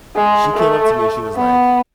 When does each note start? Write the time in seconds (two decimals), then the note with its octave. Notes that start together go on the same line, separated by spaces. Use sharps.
0.16 G#3
0.56 A3
1.36 B3